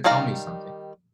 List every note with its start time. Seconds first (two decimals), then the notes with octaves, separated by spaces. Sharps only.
0.04 D#3 G3 D5 F5 A#5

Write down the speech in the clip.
tell me something.